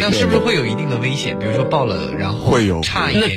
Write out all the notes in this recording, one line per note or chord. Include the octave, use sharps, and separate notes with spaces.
C5
D#3 A4 B4
G3 B3
D#3
G3 B3
C#5
D#3 A#4 C5
G3 B3
D#3
G3